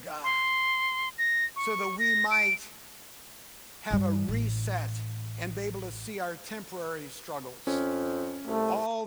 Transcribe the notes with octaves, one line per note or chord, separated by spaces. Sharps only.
C6
A#6
C#6
A#6
D7
G2 G3
A1
F2 C#4
C2 A3